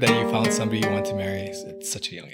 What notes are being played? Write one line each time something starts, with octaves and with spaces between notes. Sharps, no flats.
G3 A#3
G#3
G3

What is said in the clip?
that you found somebody you want to marry at such a young